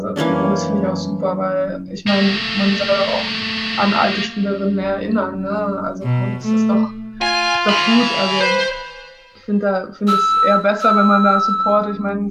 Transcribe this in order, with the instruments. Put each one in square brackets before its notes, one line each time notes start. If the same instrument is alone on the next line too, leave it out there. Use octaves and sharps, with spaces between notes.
[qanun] E3 A#3 C#4 D4
[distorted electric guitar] A3 A#3
[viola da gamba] B2
A3
[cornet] F4 [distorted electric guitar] G#5
[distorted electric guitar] G#5 B5
[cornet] B4 [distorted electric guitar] C5
[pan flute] E6
E6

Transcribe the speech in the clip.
Satu und das finde ich auch super, weil ich meine, man soll auch an alte Spielerinnen erinnern, ne? Also das ist doch, ist doch gut. Also ich finde find es eher besser, wenn man da supportet. Ich meine,